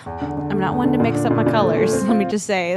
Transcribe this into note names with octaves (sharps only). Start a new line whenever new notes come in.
E2
D3
D3
A3
E2
D3
A#2
D4
A#2
A#2
A3
A3
C4
F4